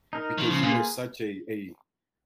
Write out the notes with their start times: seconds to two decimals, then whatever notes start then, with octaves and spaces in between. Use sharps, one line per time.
0.13 D#4 A#4
0.38 D#3 F3
0.50 C#3
0.63 A#2 A#3 F4 G#4 B4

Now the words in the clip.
because you are such a a